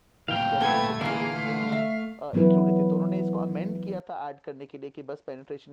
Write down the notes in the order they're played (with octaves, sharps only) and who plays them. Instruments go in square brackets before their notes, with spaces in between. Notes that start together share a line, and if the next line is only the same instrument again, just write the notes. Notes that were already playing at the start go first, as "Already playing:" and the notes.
[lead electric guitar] D2 A#2 [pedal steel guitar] F5 G5
[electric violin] A3 G#6 [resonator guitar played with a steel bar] B3 A4
[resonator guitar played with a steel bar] A#2 E3 G#5 [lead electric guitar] D3 [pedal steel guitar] A#3 G#4 [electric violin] F5
[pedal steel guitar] A3
[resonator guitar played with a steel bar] E5
[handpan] E3 F#3 B3 E4 B4